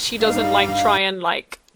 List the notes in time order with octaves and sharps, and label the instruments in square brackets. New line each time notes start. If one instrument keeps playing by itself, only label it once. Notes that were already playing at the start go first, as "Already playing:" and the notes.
[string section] G2 G3 D#4 F5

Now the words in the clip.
She doesn't like try and like